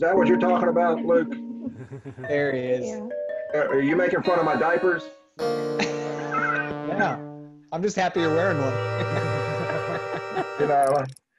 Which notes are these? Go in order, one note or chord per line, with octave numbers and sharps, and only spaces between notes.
A#3 D4 A4 A#4 C#5 A#5
E5
A#4
B4
D5
D#5
C#5
B5
D4
D#4 F#4 C5 C#5
D3 D#3 F3 A#3
A2 G4 A#4 B4 D5 E6